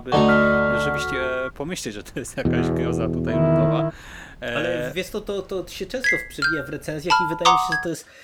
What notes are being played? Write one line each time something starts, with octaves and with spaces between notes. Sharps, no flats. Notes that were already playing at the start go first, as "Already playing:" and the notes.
D2 D3 D#4 A4 F#5 A#5 C#6
F6 B6
E2 B2
D#3 E4
G#6 B6 C7
F6 G6
A5 B5 F6
F#5 A#5 C6 D6 D#6
G#6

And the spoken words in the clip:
by rzeczywiście pomyśleć, że to jest jakaś groza tutaj ludowa. E, Ale wiesz to, to, to się często przewija w recenzjach i wydaje mi się, że to jest